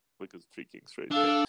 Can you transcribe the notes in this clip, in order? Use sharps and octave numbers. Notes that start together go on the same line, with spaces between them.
D4 A4 F5 E6